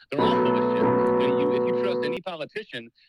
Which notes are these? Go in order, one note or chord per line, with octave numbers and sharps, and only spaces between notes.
B2 F#3 A3
B2 F#3 A3